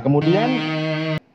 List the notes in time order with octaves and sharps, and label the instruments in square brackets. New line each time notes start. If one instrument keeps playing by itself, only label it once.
[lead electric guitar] D#3